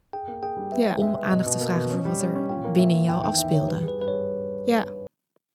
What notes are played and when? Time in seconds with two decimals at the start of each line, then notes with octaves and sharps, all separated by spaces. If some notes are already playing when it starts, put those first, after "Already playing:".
0.13 G#4 G5
0.28 A#3
0.42 G#4 G5
0.57 G3
0.72 B3 E5
0.87 B3
1.02 G#3 E5
1.17 B3
1.31 B2 D#5
1.46 B2
1.61 A#3
1.76 B2
1.90 C#4
2.05 G3
2.20 C#4
2.35 C#4
2.49 A#2 G5
2.64 A#3
2.79 A#2 E5
2.94 A#2
3.09 E2 G5
3.24 D#3 G5
3.38 E2 E5
3.53 D#4 C#5
3.68 G3 B4
3.83 G#4
3.88 B4
3.98 G2 B4
4.08 G#4 C#5